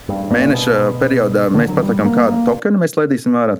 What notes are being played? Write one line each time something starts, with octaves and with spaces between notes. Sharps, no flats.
G2
A#2
B2
D3
F#3
G3
A#3
A#3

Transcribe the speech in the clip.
Mēneša periodā mēs pasakām, kādu tokenu mēs laidīsim ārā.